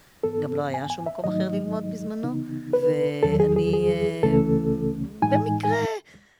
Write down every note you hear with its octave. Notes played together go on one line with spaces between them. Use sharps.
G#2 E3 B3 A4
G#5
G#5
E5
G#2 D#3 F#3 A3 D#4 D#5
C#3 E3 B3 D#4
B4
E2 D#3 F#3 A4
G#4
G#4
G#4
C#2 C#3 E3 A3 C#4 A4
A2 E3 G#3 D#4 G#5
G#5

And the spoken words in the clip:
גם לא היה שום מקום אחר ללמוד בזמנו, ואני אה, במקרה,